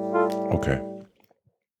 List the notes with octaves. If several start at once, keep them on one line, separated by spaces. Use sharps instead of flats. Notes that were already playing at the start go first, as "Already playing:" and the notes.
Already playing: A2 G3
F4 A4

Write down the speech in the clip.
Okay.